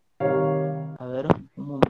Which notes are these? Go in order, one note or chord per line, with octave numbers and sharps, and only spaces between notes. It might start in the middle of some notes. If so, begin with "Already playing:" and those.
C3 D#3 G3 C#5 F5